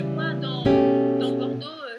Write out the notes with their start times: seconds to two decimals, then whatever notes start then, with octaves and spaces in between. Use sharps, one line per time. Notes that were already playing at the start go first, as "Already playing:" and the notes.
Already playing: C#3 E3 G3
0.65 B2 A3 C#4 G4